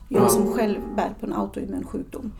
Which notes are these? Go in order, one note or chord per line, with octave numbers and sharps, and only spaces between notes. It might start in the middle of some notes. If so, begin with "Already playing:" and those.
F#3 G3 A3 A#3 G4 G#4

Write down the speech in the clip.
Jag ja. som själv bär på en autoimmun sjukdom.